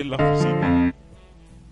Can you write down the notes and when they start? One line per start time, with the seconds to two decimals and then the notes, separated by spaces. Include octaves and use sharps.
0.19 D3 D#5 F5
0.40 F3
0.62 F2